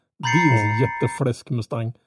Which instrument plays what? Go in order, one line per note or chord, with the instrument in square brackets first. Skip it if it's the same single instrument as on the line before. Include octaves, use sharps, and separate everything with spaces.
[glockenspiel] A#5 B5 G6 A6 C7 C#7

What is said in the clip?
Deans Mm. jättefläsk Mustang.